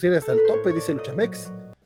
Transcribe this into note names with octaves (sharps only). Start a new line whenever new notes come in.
A4
A2 A#4
B4
C5
A2 C#5
C#5
A2 D5
A#2 D#5
F#3
D#5
F#3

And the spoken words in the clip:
viene hasta el tope, dice Luchamex.